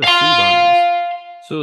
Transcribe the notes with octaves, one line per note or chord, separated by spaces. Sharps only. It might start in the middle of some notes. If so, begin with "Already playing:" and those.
F5 C6